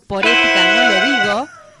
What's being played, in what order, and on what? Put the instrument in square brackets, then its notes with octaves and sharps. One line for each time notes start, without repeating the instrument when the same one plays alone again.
[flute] E4 [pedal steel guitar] B4 C5 [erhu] F#5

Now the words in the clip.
por ética no lo digo,